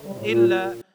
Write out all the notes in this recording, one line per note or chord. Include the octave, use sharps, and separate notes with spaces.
D3
G3
C3
A2
A#2